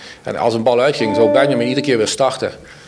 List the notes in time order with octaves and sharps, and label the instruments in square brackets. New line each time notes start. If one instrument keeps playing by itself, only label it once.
[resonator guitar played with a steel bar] D4